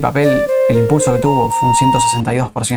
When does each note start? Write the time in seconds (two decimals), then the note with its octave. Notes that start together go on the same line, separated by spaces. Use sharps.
0.23 D5
0.48 C5
0.74 A#4
0.99 C5
1.25 A#5
1.50 A#5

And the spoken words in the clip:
papel, el impulso que tuvo fue un 162%.